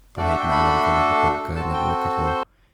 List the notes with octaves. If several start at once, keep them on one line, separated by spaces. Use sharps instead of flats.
A3 D4 F#4 A4 D5
E5
G5
B5
C4 F#4 A4 A5
G5
C5